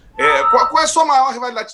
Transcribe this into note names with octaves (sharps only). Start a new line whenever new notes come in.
A5 A#5 D#6 E6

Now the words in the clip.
é, qual, qual é a sua maior rivalidade?